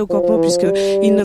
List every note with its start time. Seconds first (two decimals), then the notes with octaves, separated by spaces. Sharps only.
0.10 F3
0.23 F3
0.37 E3
0.50 F3
0.64 G3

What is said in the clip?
au campement puisqu'ils ne